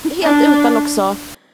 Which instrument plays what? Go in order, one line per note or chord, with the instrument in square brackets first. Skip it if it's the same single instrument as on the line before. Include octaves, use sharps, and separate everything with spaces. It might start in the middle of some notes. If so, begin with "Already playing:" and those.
[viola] D4